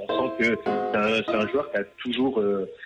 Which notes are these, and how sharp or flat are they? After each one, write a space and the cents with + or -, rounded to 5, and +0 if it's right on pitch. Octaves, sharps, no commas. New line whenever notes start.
E4 +0 C5 +0
G#3 +0 C4 -35 F#4 -25
F4 -25 D#5 +20